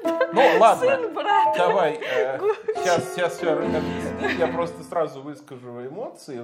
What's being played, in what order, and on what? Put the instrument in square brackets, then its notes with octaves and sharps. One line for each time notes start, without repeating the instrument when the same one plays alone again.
[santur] E4
[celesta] A5
D#5
A#4
[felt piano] F#4 G#4 F5
D4 F4 C5
F2 A#2 A3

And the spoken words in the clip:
Ну ладно, сын брата. давай, э, сейчас, сейчас все объясним, я просто сразу выскажу эмоции.